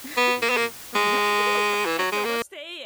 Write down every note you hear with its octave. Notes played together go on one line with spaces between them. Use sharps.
B3
A#3
B3
A#3
G#3
E3
F#3
G#3
A#3